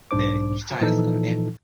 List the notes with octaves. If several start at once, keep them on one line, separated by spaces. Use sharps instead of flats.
B1 G#2 D4 C5 D6
A#2 E3 F3 D#4 A4